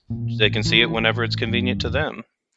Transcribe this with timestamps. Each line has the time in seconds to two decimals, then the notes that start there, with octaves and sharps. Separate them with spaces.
0.10 A#2
0.43 A1
0.65 E3
0.97 A1
1.48 G2
1.77 D#2